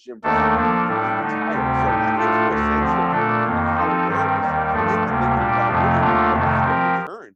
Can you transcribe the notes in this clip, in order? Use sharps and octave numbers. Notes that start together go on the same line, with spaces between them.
D#2 D#3 A3 D4 A4
F3 A#3 D4 A4
A2 G3 D4 A4
D3 A3 D#4
D2 C3 G3 C4 G4
A2 A3 D#4 G4
A2 A3 D4 F4 A4
D2 D3 A3 D4
D3 F3 C4
A#2 A3 D4 A4
F2 D#3 A#3
F3 C4 D#4 A4
G2 D#3 G3 C4
D#2 D#3 G3
G2 F3 A3 D4 A4
D2 C3 G3 A#3
A#2 G3 D4 G4
F2 C3 F3 A3 C4
D#2 D3 A3 D4 F4
F2 C3 D#3 A3
F3 C4 G4 A#4